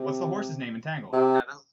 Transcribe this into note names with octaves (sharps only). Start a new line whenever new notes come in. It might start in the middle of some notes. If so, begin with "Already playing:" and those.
Already playing: C3
C3